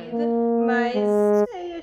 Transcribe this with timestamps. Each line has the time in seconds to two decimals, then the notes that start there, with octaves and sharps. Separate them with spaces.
0.13 A#3
0.94 G#3